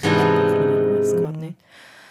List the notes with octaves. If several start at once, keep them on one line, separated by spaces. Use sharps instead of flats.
G#2 C3 E3 B3 D4 D#4